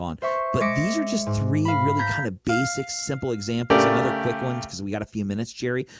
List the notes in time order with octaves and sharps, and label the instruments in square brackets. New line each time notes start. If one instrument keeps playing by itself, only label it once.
[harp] C5 E5 C#6
G#3 E5 D6 A#6 C#7 D7
G#2
F5 B5
A#5 G6 G#6 B6
[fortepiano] F5
C#3 A3 G4 A#4 D5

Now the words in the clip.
on. But these are just three really kind of basic, simple examples. Another quick one, because we got a few minutes, Jerry.